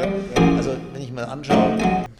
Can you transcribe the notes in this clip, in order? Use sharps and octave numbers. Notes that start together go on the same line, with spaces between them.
G3
A1 F#2 G#4 C5 G#5 D6
G#2 F#3 A3 D4 D#4
F#3 G#3 G#5